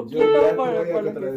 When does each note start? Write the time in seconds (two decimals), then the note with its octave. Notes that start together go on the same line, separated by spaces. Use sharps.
0.20 A4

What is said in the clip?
yo poquito te por, voy a por lo